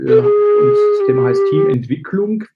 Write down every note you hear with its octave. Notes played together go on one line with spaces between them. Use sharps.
A4
G#4
G#4
G4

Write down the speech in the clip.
Äh, und das Thema heißt Teamentwicklung.